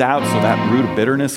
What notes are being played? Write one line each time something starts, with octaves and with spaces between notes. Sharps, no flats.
A2 F3 A#3 C4 D#4 F#4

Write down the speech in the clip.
out so that root of bitterness